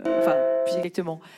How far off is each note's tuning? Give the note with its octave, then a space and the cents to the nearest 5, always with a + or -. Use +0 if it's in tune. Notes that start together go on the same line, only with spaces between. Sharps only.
E4 +0 C5 +0 E5 +0